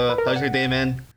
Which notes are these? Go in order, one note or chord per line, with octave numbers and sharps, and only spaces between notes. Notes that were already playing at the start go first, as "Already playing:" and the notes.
B4
A#4
D5
F#5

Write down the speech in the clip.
how's your day, man?